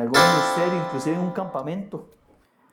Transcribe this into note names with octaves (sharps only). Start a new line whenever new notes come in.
C4 D4 E4 F4 A4